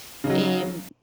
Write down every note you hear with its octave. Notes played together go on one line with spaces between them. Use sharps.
C#3 F#3 D#4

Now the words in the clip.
Eh,